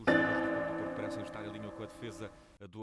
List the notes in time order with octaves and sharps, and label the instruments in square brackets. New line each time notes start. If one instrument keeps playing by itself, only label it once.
[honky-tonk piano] A1 E3 C4 D4 F#6 A6